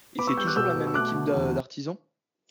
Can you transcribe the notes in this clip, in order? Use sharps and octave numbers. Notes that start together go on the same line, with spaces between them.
B3 B5 D6
C#6 E6
G3 E6 G6
D6 F#6
B2 E6 G6
B2
E6
A3 D6 F#6
D3
E2